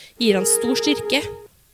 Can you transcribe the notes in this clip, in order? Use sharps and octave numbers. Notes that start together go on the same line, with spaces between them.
G#4 A#4